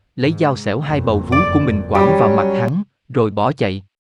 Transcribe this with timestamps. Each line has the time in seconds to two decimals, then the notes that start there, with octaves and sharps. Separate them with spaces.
0.20 G#2
0.85 F#1 F2
1.32 D5
1.95 F#3 G3 C#4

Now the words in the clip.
lấy dao xẻo hai bầu vú của mình quẳng vào mặt hắn, rồi bỏ chạy.